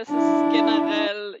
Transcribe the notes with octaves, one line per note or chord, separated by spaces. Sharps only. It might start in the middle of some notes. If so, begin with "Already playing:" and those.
D4 E4